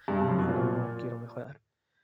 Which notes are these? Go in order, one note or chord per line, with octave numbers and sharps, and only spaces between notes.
G2
C3
F#2
B2
A#2